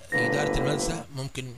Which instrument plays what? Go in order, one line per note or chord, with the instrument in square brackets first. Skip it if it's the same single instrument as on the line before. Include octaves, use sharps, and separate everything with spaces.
[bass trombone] G1 [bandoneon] A2 D3 A#3 [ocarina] B4 [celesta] A#6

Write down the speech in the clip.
إدارة المدرسة ممكن